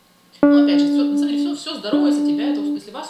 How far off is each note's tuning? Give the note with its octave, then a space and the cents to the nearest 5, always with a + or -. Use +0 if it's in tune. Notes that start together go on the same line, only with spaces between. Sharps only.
D4 -35
D4 -10